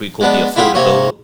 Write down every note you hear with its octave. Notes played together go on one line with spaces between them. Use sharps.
G#3 B3 D4
E4 F4 G4 G#4 F#5
C3 A#3 C#5 C#6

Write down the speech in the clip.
we call the affordable,